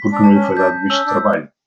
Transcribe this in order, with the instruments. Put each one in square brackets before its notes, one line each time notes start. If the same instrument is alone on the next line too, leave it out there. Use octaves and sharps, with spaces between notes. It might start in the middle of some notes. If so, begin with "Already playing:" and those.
Already playing: [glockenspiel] B6
[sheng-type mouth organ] D4
[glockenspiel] A5
[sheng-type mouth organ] C#4
[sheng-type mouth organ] D4 [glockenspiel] G6
[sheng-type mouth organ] C#4 [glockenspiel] E6
[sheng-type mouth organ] D4